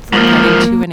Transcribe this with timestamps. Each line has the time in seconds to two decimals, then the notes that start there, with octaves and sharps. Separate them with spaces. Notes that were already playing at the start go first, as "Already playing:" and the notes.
0.13 G#2 F3 A#3